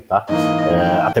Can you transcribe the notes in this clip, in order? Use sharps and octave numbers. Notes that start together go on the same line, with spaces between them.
G#2 E3 A#3 D#5
G5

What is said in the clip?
tá? É, até